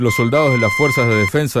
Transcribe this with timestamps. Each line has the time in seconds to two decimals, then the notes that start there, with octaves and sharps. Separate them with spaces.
0.08 C6
0.34 C6
0.59 C6
1.11 C6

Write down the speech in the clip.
los soldados de las fuerzas de defensa